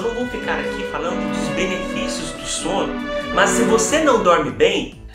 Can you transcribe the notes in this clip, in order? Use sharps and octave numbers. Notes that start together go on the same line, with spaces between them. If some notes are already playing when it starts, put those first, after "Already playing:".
Already playing: B4
G#3 C#4
G#3 B3 D4
C#5
E3 B3 D4
E5
G#3 B3 D4
D5
D3 F#3 B3 D4
C#5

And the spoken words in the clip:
Eu não vou ficar aqui falando dos benefícios do sono, mas se você não dorme bem,